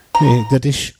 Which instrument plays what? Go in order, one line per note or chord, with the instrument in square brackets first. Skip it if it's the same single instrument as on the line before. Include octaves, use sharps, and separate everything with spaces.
[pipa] A#5